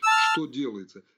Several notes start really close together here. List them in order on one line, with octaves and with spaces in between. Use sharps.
E6 A5 F6